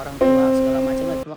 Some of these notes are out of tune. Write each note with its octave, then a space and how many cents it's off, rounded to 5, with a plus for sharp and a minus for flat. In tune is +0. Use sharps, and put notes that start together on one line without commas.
C4 +10